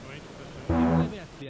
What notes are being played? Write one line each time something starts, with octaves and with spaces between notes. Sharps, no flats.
E2